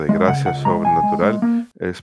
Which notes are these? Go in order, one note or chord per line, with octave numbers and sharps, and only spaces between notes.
G#3
C#3 F#5
C#2 F#5
G#3 A#5
B1 G#5
G#3
G#3
A#3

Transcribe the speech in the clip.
de gracia sobrenatural es